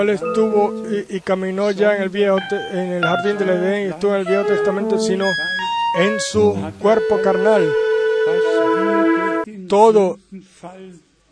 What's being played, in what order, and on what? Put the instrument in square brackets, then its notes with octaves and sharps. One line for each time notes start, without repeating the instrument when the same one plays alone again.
[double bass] A3 [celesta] B4 D#6 E7
[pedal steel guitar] G5
F5
G#3
[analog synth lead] E5
G#4
A3
G#6
A#5
C#5
G2
[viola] A4 B4
[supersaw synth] E4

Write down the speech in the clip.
él estuvo y, caminó ya en el viejo en el jardín del Edén y estuvo en el Viejo Testamento, sino en su cuerpo carnal. Todo,